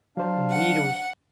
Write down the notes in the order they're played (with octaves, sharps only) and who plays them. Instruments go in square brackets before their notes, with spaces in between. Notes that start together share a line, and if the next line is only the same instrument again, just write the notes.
[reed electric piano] F#3 C5 [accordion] D4 F5
[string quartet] F#5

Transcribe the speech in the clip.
un virus,